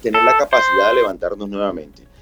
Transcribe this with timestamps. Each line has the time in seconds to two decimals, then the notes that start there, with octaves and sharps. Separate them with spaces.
0.14 A4
0.53 C5